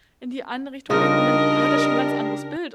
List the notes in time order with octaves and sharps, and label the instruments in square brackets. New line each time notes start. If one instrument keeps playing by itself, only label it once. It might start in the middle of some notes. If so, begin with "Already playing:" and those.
[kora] C#3 D#4 F4 [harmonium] G3 D4 [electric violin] A#4 [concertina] D#5